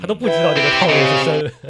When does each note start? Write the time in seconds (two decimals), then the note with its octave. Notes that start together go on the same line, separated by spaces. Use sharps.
0.24 E4 B4 E5 G5
0.57 C4 G4
0.89 C#3 C4 G4 D#5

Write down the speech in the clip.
他都不知道这个套路是深。